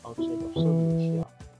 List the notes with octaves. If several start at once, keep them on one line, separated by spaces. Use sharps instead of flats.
E4
E3